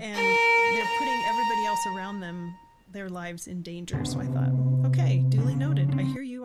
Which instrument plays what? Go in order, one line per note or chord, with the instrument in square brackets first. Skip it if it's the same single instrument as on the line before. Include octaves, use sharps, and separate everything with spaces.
[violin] A#4
A#5
[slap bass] C3 B3 D4
C#3 C4 C#4
C4 D4